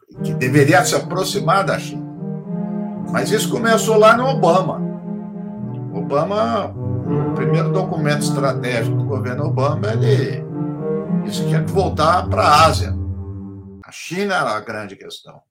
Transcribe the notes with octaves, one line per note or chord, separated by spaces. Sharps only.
D#3 G3
B2 D3
C3 D#3
D3 F3
D#3 G3
D3 F3
D#3 G3
F3 G#3
D3 F3
D#3 G3
D#3 G3
F3 G#3
F3 G#3
F3 G#3
F3 G#3
B2 D3
D3 F3
G2
G2 B2
D3 F3
D#3 G3
F3 G#3
D3 F3
C3 D#3
B2 D3
G#2 C3
G2 B2
G#2 C3
B2 D3
C3 D#3
D3 F3
D#3 G3
F3 G#3
D#3 G3
F2 G#2
F2
G2
F2 G#2
G2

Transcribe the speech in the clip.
que deveria se aproximar da China. Mas isso começou lá no Obama. Obama, no primeiro documento estratégico do governo Obama, ele disse que tinha que voltar para a Ásia. A China era a grande questão.